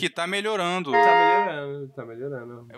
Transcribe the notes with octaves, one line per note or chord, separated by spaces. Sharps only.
G#4 F5 A#5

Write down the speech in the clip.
Que tá melhorando. Tá melhorando, tá melhorando.